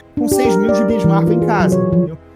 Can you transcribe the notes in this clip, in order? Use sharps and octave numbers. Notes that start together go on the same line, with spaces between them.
D4
G4
A#4
D5
A#4
E3
F4
G#4
F#3
C#5
F3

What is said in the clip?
com 6 mil gibis Marvel em casa, entendeu?